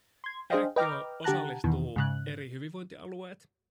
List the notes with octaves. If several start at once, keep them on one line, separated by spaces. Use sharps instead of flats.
C6 G#6
D4 G#4 C5 D#5 F5 G5
B4 D#5 G5 A#5 D6 F6
D3 G4 F#5 A5 A#5 F#6
E2 B2 D#3 E3
G#2 C#3 F#6